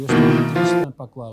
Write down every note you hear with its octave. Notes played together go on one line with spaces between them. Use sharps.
B2 D#3 E3 A#3
E3 F3 F4